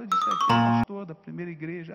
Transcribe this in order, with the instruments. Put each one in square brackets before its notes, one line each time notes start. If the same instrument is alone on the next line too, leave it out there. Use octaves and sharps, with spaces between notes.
[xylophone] E6
D#6
D6
C#6
[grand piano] A#2 [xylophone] A#5 C6